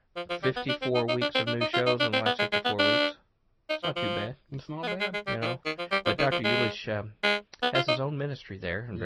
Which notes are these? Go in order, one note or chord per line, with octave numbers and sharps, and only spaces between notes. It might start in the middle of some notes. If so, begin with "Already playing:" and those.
F3
F3
G3
B3
D4
C4
D#4
D#4
D4
C4
D4
D#4
F4
D#4
D4
C4
B3
G#3
G#3
B3
D4
D#4
F3
F3
B3
G#3
G#3
G#3
G3
D#3
F3
D#3
F3
G3
F3
D#3
F3
G#3
G#3
B3
F4
D#4